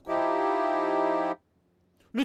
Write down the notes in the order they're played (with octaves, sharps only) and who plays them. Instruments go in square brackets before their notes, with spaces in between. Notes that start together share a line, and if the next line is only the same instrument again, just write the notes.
[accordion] F3 D#4 E4 G4